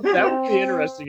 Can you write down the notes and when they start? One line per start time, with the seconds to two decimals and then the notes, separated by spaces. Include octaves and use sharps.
0.15 C4
0.49 C4